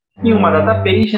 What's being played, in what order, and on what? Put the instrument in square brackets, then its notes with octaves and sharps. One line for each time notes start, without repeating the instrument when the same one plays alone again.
[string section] G2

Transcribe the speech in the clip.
Em uma data page,